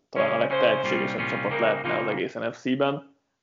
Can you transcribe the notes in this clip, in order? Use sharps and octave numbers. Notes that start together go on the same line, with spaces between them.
C#3 G#3 C#4 C#5
C#3 G#3 C#4 C5
C2 A#2 G3 C#4 F4
C2 A#2 G3 C#4 F4
C#3 G3 A#3 D#4 A#4
C#3 G3 A#3 D#4 F4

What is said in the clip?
Talán a legtehetségesebb csapat lehetne az egész NFC-ben,